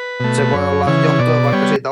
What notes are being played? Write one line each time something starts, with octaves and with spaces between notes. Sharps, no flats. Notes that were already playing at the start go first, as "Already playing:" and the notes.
Already playing: B4
B2 A3
F#2 C#5
C#3 E3 C#5
B2 D5
G3 B3 C#5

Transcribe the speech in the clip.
se voi olla johtuen vaikka siitä